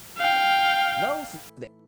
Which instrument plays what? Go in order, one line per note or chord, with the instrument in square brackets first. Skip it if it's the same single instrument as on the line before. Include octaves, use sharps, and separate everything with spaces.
[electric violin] F5 G5